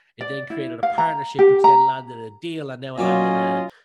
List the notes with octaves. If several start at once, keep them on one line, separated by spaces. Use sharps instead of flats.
D5
E4
F5
A#5
G4
A#5
A#2 F#3 C#4 F4 D#5 D6